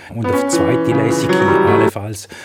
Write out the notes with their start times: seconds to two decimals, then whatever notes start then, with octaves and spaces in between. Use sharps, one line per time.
0.24 B3
0.33 C#4
0.53 E3
0.91 C#3
1.10 E3
1.29 F#3
1.40 F#3
1.48 G3
1.67 A3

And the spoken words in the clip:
und auf die zweite Lesung hin allenfalls